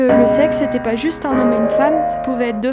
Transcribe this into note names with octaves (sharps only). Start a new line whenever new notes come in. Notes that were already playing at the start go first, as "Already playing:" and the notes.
C#2 B2 G3 D#5
D#2 D#3 G#3 C4 D#4
D5
D#5
E5
F5